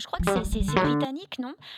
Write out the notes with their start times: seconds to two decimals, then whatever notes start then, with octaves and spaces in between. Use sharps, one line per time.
0.19 F3
0.27 G3
0.36 F#3
0.44 G3
0.52 G#3
0.60 G3
0.68 D3
0.76 F#3
0.84 D3